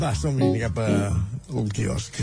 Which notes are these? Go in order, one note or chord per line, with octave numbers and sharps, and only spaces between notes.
D2
C#3 F#3 C#4 F#4
E2
D3 F#3 A3 D4
E2